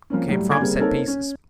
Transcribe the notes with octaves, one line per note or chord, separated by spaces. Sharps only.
F3 A#3 C4 C#4
A2 F#3 G3
A#2 D3 G#5 D6 G#6
C#3 G3 A#3 C4
A#3 C4 D#4 A4 A#4 C#5
C#4